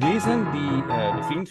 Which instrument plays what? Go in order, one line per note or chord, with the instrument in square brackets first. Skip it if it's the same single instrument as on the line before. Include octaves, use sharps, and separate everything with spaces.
[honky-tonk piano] F#2 G#5
C#3 E3
F#2
C#3 E3
E2 A5
C#3 E3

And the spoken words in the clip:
Gleeson, die uh, de vriend